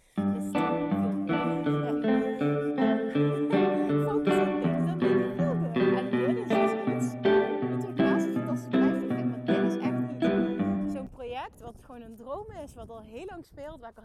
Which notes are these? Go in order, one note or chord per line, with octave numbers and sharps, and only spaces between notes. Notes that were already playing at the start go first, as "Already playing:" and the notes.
G2
E3 B3 D4
G2
E3 B3 D4
D3
A3 C4
D3
A3 C4
D3
G3 D4 F#4
D3
G3 D4 F#4
E2
B2 G3
E2
B2 G3
B2
A3 D4 G4
B2
A3 D4 G4
B2
G3 C4 E4
B2
G3 C4 E4
B2
G3 B3 E4
B2
G3 B3 E4
G2